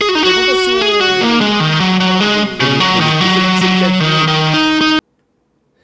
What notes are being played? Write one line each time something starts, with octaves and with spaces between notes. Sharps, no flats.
G#4
F#4
D#4
F#4
G#4
F#4
A#3
G#3
D#3
F#3
F#3
G#3
C#3
F#3
D#3
F#3
F#3
D#3
D#3
D#4
D#4